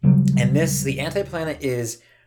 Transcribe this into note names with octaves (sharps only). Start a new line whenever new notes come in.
D#1 C#3 F#3 G3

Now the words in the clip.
And this, the anti-planet, is